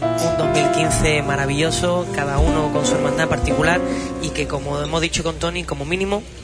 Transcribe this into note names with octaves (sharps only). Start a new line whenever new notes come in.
A#2 E4
E4
G3 F4
F4
E4
A#2
G3
A#2
G3
A#2 D4
C4
B3
G3 C4
B3
A#2 B3
C4
F#3 C#4
C4